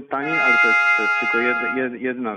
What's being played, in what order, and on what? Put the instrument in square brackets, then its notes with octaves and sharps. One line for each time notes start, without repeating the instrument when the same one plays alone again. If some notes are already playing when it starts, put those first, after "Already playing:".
[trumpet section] G#4 F5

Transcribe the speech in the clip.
taniej, ale to jest, to jest tylko jed, jed, jedna